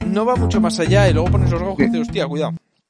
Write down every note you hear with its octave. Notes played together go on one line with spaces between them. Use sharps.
A3
F2
A3
B1
G1
E1
D2
A#3
E3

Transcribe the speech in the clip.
No va mucho más allá y luego pones los auges y dices, hostia, cuidado.